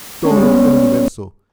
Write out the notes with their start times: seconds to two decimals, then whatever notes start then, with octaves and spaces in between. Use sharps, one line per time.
0.24 C#4
0.30 G#3
0.36 G3
0.42 B3